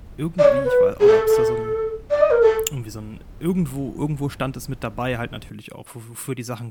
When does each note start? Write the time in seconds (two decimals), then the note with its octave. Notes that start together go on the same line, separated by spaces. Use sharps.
0.39 D5
0.44 C#5
0.65 B4
1.00 G#4
1.06 A4
1.27 A4
2.11 D5
2.21 D#5
2.31 A#4
2.42 A4